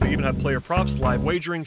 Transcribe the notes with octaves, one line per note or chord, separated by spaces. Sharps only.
F#1 C#2 F#2 C3
C#2
G1 C#2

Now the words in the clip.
They even have player props, live wagering,